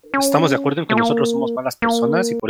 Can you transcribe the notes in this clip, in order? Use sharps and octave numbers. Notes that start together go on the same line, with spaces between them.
C#4
A3
A#3
A#3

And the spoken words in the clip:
Estamos de acuerdo en que nosotros somos malas personas y por